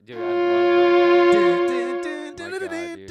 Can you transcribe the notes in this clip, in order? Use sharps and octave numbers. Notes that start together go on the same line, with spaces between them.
F4 C#5